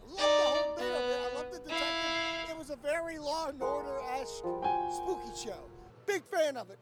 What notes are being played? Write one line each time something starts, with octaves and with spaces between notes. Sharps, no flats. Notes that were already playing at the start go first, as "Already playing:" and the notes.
D#4 D5
B3
E4 F5
G#3 A#4 F#5
F3 G3
F#4 C5 G5 G#5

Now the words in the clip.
Loved the whole bit of it. I love the detective. It was a very Law and Order esque spooky show. Big fan of it.